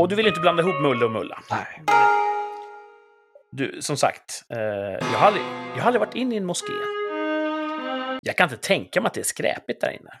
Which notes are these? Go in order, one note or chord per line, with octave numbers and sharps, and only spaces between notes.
D#5
C#5
G#4 A#4
B2 F3 G#3
G#4
D#4
C4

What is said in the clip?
Och du vill inte blanda ihop Mulle och Mulla. Nej. Nej. Du, som sagt, eh, jag, har aldrig, jag har aldrig varit inne i en moské. Jag kan inte tänka mig att det är skräpigt där inne.